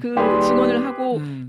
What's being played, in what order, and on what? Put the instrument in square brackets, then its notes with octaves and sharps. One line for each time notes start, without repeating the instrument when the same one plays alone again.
[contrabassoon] D#2 [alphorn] G3 [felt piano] G4 G#4 B4 [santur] C5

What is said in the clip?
그 증언을 하고 음.